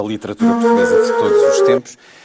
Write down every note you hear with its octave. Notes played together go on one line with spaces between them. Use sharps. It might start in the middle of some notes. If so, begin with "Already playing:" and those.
A#3
A#4
B4
A4
A#4
G#4
C#5
G4